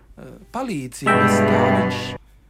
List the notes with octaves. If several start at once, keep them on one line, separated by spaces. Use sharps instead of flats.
G2 B2 G#3 E5 G5